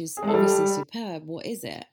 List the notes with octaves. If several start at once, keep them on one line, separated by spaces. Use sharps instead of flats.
G#4
G#3
A4
G3